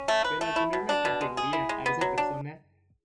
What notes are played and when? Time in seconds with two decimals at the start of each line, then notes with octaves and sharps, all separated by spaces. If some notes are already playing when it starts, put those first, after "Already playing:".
Already playing: C#4
0.08 A3
0.24 B4
0.41 A3
0.56 E4
0.73 B2
0.89 D4
1.05 B2
1.21 G#3
1.37 G#4
1.53 E4
1.69 G#3
1.86 B3
2.01 F#3
2.18 D4